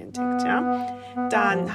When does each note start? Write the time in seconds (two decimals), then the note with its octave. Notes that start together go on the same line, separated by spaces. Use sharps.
0.13 B3
1.16 B3
1.33 A#3
1.50 F3